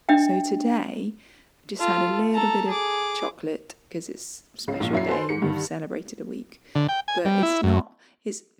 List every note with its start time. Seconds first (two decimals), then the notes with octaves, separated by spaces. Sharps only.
0.09 D4 D#5 E5 G5
1.79 F4 A4
2.33 A4 A#5
2.68 G#4 D6
4.68 C#2 C#3 C7
4.80 A#1 A#2
4.93 F#2 E4 F#4 C7
5.07 F#4 A4 B4 C5 G#5 C6
5.29 G#2 G#3 C#7
5.42 G2 D3 D#3
6.75 D3
6.89 G5
7.08 G#5
7.25 G3
7.43 E4
7.63 F#2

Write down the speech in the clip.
So today, I've just had a little bit of chocolate because it's a special day, we've celebrated a week. But it's not, it's